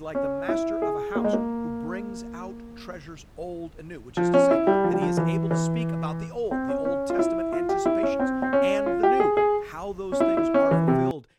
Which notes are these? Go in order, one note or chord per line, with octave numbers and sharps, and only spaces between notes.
C#4
E4
G#4
A#3
G#3
A#3
F3
C#4
E4
G3
F3
G3
F3
E3
E3
C4
C#4
C#4
F4
E4
F4
G4
E4
C#4
C4
C4
C#4
F4
G4
G#4
G#4
C#4
E4
E4
C#4
E3
C3